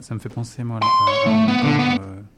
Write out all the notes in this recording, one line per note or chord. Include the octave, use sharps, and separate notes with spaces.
C6
C#5
A3
B3
D3
B3